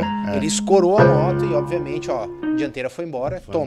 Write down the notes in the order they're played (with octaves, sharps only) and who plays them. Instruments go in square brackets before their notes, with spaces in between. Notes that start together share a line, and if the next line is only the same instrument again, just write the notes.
[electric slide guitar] G#3 A#5
[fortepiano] C#2 [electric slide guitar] F4 [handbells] G#4 B4 C5
[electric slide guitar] D#4